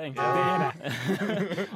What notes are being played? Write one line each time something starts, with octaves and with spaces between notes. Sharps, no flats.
F#4 G#4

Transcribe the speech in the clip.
egentlig. Ja. Det er det.